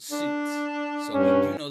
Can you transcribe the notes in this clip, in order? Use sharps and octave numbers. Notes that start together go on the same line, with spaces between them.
D4
G2 C#4